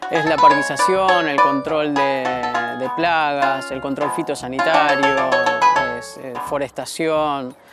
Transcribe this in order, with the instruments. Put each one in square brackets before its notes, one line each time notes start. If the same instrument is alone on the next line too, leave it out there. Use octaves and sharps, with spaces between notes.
[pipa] F#4
G#4
A4
B4
C#3 G#3 C#5
B4 D5
A4 C#5
B4 D5
C#3 F#3
G#4 B4
F#4 A4
A4
F4 G#4
B2 G#3 B3
C#4 F4
F3 G#3 B3
C#4 F4
D4 F#4
A4 C#5
A4 C#5
F3 G#3 D5
A4 C#5
A4 C#5
G#4 B4
A4 C#5
D3 G#3 B3